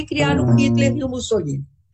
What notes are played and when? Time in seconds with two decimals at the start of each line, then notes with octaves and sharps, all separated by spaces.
0.19 D3
0.29 F2
0.38 B2
0.48 A#2